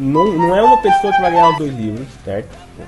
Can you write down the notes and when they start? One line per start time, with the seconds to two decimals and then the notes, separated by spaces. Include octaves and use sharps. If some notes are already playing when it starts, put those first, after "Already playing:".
0.14 B5
0.38 A#5
0.62 A5
0.86 G5
1.04 G#5
1.10 G5
1.22 G#5
1.34 A5
1.41 B5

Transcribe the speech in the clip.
não, não é uma pessoa que vai ganhar os dois livros, certo?